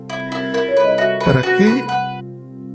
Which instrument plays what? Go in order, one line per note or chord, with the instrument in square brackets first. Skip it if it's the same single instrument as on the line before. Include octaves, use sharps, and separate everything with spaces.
[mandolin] E4
E4
[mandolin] E4 [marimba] A#4
[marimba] C#5
[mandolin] B4
[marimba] D#5
[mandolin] F#4 [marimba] E5
[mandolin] B4
F#4
B4
[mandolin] B4 [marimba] F#5